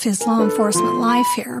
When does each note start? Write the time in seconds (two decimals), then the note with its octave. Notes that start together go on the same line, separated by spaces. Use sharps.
0.21 A#4 G#5
0.38 D4 A4 B4
0.74 F3 A3 C6
1.08 B5